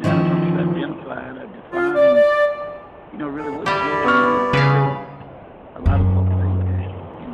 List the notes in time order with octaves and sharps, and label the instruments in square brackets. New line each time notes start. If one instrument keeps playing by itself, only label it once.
[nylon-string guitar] D#3 F3 C#4 E4
[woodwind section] F4
D5
D5
[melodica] A4
[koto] G3 G4 [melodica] E4 D5
[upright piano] B3 C#6 F6
[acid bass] C#3 [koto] B4 F5
[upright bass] F#2